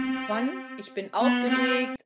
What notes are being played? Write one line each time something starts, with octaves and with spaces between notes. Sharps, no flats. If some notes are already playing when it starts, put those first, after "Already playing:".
Already playing: C4
B3
C4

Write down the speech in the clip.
von, ich bin aufgeregt,